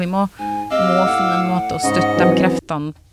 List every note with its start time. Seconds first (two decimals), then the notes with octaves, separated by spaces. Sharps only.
0.39 G#2 G#5
0.71 C3 D#5 F5 D6 E6
1.05 A2 F#5
1.83 G#2 C#3 D#5
2.16 F#2 E3 F#3 C4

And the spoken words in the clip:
Vi må, må finne en måte å støtte de kreftene